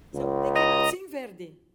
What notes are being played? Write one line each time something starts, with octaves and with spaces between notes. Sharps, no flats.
C#2
D#5 A#5